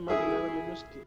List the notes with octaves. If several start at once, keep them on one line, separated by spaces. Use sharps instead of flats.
E4 G#4 E5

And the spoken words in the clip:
más y nada menos que